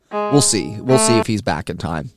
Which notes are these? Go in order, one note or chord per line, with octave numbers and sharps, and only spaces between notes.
G#3
A3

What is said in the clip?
We'll see. We'll see if he's back in time.